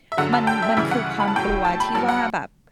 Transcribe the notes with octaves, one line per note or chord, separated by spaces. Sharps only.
E5
F#2 D3 F#3 F#5
A5
G5
E5
D2 C#3 E3 G3 E5
F#5
B5
A5
A2 F#3 G5
A5
B5
G2 F#3 A5
F#5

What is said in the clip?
มันมันคือความกลัวที่ว่าแบบ